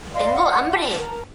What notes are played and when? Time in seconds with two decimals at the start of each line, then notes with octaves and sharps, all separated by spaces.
0.14 D5 D#5 F5 C6
0.32 F#5
0.72 A5
0.97 A#4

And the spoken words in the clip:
Tengo hambre.